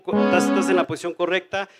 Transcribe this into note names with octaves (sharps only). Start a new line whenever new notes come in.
G#3 B3 C#4